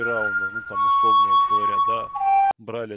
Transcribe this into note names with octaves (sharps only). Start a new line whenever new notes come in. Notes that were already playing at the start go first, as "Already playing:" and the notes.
Already playing: F6
C#6
G#5
G5